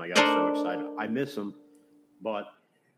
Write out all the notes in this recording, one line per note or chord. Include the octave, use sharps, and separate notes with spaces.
D4 A4 A#4 C5 D5 D#5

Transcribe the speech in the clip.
I got so excited. I miss him, but